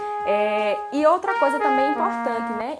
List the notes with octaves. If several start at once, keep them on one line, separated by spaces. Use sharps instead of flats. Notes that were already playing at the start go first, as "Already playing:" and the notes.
Already playing: G#4
A#4
G#4
A#3